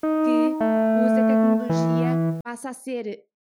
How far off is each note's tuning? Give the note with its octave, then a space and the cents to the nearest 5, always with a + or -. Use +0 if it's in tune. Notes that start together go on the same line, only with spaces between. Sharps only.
D#4 +5
A3 +10
E3 -5